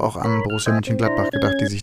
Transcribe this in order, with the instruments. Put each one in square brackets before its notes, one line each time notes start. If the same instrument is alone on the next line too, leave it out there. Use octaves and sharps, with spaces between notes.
[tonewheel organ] A#4 C#5 B5
F6
C5 D#5 E5 G5 G#5
C4
D4 E4 C5 A#5
C#4 G#6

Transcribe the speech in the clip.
auch an Borussia München-Gladbach gedacht, die sich